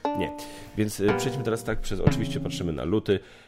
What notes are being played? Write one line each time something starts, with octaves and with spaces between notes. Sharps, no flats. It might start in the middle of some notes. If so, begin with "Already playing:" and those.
D4
A#2 G3 A#3 B3
C#3 E3 C4